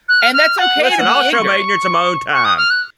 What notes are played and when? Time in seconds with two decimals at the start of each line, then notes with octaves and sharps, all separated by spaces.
0.08 F#6
0.21 F6
0.33 F6
0.58 F#5
0.84 F#5
0.91 G#5
0.99 F#5
1.33 C#6
2.32 C#6
2.45 D#6
2.57 F6
2.70 F#6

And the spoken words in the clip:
and that's okay. Listen, I'll ignorant. show my ignorance in my own time.